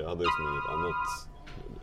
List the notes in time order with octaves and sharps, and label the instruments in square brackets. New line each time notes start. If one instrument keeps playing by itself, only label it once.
[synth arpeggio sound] B5 C6 D#6 F6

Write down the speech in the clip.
Jag hade liksom inget annat,